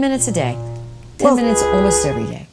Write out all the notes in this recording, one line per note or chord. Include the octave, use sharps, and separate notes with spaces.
A#2
C#2 G#4 B4